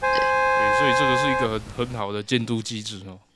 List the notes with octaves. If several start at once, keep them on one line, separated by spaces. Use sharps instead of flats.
C5 G#5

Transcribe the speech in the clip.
对，对，所以这个是一个很很好的监督机制哦。